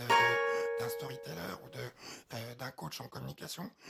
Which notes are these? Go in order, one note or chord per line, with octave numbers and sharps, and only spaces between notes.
A#4 C#5 G#5 C#6